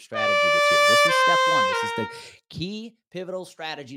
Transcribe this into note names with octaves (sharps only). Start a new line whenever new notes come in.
D5
C5
A#4